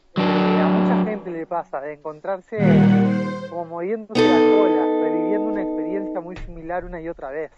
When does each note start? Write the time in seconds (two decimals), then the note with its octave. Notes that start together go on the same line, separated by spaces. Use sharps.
0.17 F#3 D4
2.56 A#2 D#3 G3 A#3 F#5
3.03 C5
4.15 B3 D#4 A4